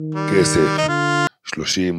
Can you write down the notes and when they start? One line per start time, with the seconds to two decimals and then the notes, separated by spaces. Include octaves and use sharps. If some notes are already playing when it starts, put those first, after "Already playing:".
Already playing: D#3
0.15 G3
0.78 D#4
0.88 D3 F4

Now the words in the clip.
כסף 30-40